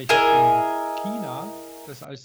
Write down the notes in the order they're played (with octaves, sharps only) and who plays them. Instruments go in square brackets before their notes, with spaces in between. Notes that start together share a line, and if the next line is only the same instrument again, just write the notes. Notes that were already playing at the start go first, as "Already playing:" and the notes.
[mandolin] E4 G#4 A#4 D#5